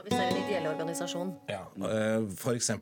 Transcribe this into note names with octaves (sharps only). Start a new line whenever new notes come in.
B3
C#4